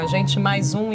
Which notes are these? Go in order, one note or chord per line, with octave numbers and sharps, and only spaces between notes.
C#2 A#5
C3 D#3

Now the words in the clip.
a gente. Mais uma